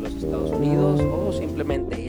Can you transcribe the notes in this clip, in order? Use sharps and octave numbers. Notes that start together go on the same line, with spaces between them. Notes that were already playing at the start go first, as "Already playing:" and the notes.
D#2
D3
D#2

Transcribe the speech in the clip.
los Estados Unidos o simplemente